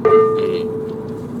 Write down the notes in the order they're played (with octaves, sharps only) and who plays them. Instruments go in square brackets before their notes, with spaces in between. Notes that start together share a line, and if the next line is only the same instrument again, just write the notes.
[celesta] A4